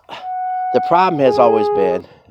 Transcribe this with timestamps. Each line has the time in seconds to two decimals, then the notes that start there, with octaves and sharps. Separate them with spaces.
0.21 F#5
1.25 G#4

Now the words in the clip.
The problem has always been,